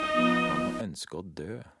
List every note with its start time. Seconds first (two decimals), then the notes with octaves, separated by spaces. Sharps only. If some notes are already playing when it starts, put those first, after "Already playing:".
Already playing: D#4 D#5
0.14 F3 B3